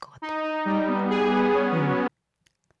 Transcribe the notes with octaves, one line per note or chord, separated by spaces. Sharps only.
D#4
D#4
G3
B3
G#4
B3
C#4
F#3